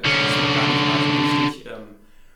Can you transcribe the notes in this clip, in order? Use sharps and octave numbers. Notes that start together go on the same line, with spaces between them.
D3 C#4